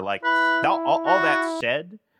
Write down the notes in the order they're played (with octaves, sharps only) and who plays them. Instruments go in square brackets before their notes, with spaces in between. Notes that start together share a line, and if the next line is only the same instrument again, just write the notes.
[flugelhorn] E4 [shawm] B4
[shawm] F#4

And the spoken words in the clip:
Like all, all that said,